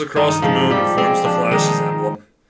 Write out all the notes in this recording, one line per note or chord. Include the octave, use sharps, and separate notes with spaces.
G2 D#3 D#4
F3 G#3 F4
F3 G3 G4
G#3 C4
F3 D4
D#3 G#3 D#4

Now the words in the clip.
across the moon and forms the Flash's emblem.